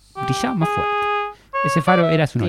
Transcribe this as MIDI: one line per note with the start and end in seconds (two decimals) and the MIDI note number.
0.17 0.52 67
0.62 1.27 68
1.54 1.79 73
1.87 2.01 74
2.02 2.15 76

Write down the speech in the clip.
brillaba más fuerte. Ese faro era su noche.